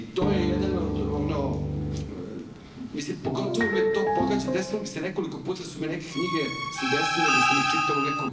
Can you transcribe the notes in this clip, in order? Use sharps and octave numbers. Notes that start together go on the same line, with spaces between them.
D2 G2 D3
C3
F4
A#6
A4
A4
G#5
C2
C5
C#6
G5 G#5 E6
D#6 E7